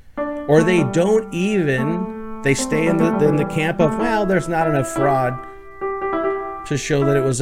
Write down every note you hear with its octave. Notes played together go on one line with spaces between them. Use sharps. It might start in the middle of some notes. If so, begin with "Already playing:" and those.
D4
A3
G3
A3
C4
A3
G3
A3
G3
E3
G3
A3
E4
E4
E4
G4
G4
G4
E4
G4
E4